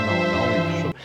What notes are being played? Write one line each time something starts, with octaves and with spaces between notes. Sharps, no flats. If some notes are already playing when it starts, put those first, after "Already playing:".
Already playing: G2 C5 E5
F3
G2
E3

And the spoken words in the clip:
non, non, et tout ça.